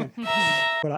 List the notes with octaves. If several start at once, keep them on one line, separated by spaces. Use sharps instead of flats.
E5 A#5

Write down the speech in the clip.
Voilà.